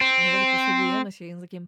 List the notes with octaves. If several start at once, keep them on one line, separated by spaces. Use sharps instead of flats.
C4